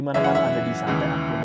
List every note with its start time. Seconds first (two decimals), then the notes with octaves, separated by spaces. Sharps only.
0.14 F#2 E3 G#3 E5
0.24 F#5
0.35 E5
0.87 D#2 C#3 E3 G#3